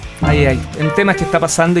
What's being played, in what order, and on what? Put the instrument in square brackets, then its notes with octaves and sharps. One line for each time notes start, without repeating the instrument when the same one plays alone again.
[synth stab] A#1 E2 D#3 C4 F5
A#4 D5
G4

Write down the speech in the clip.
ahí hay un tema que está pasando